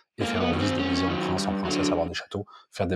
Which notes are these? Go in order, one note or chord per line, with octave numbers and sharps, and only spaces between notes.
G#2 A#3
A#3
B3
D#3 F#3
C4
G#2 C#4
D#3 F#3
G2
D3 F#3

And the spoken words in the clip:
et faire leur vie se déguiser en prince, en princesse, avoir des châteaux, faire des